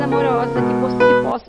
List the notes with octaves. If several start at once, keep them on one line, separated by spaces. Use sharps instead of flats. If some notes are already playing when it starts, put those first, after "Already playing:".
Already playing: C#3 F3 B3
A#4
B2 G#3 B3
B4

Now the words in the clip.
amorosa que, que possa,